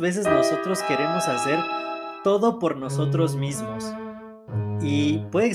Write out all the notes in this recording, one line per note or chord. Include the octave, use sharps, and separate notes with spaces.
E4 G4 D#5
G#5 E6
C#3
A3
G#2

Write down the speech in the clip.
veces nosotros queremos hacer todo por nosotros mismos. Y puede